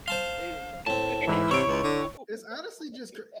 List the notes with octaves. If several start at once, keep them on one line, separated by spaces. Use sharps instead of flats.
C5 F5 A5 C6
A2 C4 A5
G#2 E3 E4
C3 E4 C#5 C#6 E6 D7
C#2
D3